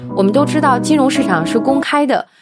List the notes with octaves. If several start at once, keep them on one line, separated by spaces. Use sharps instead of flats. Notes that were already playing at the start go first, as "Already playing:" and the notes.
Already playing: B2
G3 B3 D#4
B2
G3 B3 D#4
D#3
G#3 C#4 E4
D#3
E4